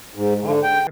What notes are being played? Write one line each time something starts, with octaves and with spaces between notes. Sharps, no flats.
G#2
D3
G5